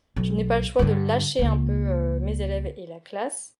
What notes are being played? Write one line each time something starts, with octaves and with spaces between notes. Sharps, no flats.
B1
G2 D3
C#2 A#3